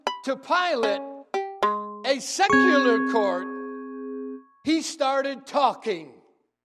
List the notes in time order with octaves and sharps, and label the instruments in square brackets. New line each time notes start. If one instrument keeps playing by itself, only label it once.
[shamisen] B5
C#4
G4
G#3
[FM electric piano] C4 G#4 [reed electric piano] C#6 G#6